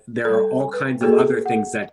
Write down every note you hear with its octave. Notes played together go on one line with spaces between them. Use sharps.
G3 A4
B4
A#3 F#4 G#4 A4
F#5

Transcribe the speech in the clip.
there are all kinds of other things that